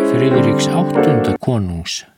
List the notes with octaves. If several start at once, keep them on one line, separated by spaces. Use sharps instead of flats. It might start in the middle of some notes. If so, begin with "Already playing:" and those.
Already playing: G#3 C#4 E4 C5
D3 G3 C4
A#3 D4 F#4 A4 C5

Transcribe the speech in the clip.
Fridriks áttunda konungs